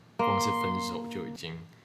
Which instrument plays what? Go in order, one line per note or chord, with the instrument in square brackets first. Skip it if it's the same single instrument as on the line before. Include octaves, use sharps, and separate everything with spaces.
[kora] A#3 [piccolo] C6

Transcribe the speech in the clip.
光是分手就已经